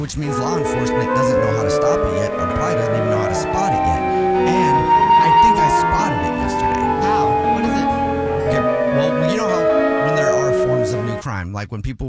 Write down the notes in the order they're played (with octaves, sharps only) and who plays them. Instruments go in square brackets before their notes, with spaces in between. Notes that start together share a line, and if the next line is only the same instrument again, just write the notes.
[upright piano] B3 [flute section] G#4
[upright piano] D#4 [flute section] A4
[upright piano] B3 [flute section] A4
[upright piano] B3 [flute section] B4
[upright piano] B3 [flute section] C5
[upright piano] D3
[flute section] C#5
[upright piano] D3
[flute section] D5
[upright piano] D3
[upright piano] G#3 [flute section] D#5
[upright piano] G#3 [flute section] D5
[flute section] E5
[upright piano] B3 [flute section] D#5
[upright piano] A2 [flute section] D#5
[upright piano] D#3 [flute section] D5
[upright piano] F#3 [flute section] D#5
[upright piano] D#3 [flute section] E5
[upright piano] D#3 [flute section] A5
[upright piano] D#4 [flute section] G5
[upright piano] C4
F#3
F#3
[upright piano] B3 [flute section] A#5
[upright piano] D#3
D#3
G#3
E3
G#3
F4
E3
[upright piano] D4 [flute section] A5
[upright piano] B3
G3
B3
[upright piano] D3 [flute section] G#5
[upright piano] D3
D#4
A#3
C#4
C#4
A3
C3
[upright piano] B3 [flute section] D#5
[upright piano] B3 [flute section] D5
[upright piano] B3 [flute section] C#5
[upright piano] B3 [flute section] D#5
[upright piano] A3
E4
C#4
A3
F#3
F#3
D#4
D#4
[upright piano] G#3 [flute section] D#5